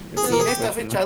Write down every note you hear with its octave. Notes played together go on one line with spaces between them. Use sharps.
G#4
B3
A#3
G#4
G4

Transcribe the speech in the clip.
si en esta fecha sumar.